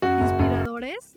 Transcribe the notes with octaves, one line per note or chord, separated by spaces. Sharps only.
F#2 F#4
F#1
F#1